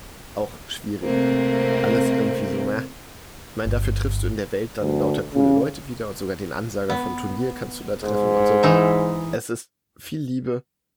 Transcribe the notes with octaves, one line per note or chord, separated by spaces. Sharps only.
C3 A3 A#3 C4
G1
D2
C#3
B3
G#2
E3 D#4 E5